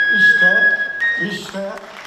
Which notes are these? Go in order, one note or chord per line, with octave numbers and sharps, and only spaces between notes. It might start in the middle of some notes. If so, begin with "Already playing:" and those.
Already playing: G#6
A#6